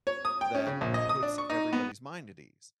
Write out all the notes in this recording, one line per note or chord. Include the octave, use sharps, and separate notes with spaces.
C#5
D#6
G5
C#4
C#3
A#1
D#5
D#6
D4
C#6
D#4
B3